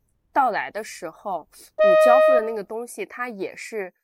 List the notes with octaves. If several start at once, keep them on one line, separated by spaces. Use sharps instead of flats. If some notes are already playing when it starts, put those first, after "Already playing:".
D#5